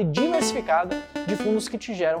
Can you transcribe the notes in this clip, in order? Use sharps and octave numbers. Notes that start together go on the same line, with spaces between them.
B3 B4
F#4
A3 A4
D4
D4
D4
B3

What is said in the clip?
e diversificada de fundos que te geram